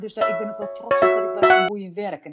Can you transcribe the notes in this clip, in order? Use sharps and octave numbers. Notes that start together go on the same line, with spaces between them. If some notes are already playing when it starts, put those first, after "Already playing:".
C#5 E5
C#5
C#5
F#4 E5
F#4 E5
F#5